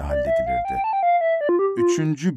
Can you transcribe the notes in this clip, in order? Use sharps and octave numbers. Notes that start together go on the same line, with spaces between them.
D5
E5
F5
G5
G5
A5
G5
F5
E5
D5
F4
G4
F4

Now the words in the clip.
halledilirdi. Üçüncü